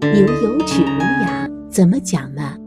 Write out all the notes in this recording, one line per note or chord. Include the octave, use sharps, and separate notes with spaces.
D3
D#5
D#4
C#3
A#5
G#5
C#5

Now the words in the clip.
牛有齿无牙，怎么讲呢？